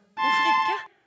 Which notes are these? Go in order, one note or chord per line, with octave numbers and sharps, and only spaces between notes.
A5 C6